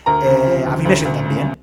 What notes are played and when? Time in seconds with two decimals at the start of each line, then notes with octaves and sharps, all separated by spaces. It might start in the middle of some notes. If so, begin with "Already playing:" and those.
0.06 D2 A#4 A#5
0.26 C#3
0.47 F3
0.66 D2
0.85 D2
1.05 D2
1.26 C#3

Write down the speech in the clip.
eh, a mí me sientan bien.